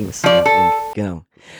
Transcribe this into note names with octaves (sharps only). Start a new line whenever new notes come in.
F3 D5
A4